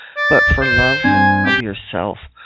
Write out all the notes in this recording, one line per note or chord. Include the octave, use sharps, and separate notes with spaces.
D5
C5
G2 C4 D4 G#5
G4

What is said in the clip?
but for love of yourself,